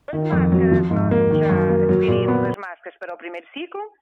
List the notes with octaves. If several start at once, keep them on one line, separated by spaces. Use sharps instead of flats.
D#3
F2
F#3
F3
G#2
A#3
D#3
F#2
A#3
F#3
A#2
B3